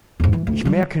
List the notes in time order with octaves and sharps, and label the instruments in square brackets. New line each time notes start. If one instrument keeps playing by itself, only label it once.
[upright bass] E2 G#2
E3
D2
F3 G3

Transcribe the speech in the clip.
Ich merke